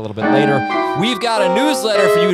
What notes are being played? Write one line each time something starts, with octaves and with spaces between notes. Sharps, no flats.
G#3 A3 D#4 D5 F#5 G5
E4 F#4 C6 D6 B6
C4 A#4
G#3 G#4 D#5 E5 E6